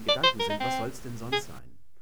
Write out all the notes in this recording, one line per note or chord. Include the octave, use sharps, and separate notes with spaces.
D5
C5
A#4
D#4
C4
G#4